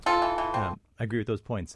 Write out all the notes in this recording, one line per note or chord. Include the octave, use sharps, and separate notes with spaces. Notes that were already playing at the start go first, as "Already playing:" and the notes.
C4 F4 A4
E3
E3
C4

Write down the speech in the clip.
Um, I agree with those points.